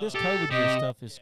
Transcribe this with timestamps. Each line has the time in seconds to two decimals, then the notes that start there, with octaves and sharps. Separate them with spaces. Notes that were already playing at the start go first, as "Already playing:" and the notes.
0.15 G4 A4
0.51 C3 G4 D#5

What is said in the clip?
this COVID year stuff is Yeah.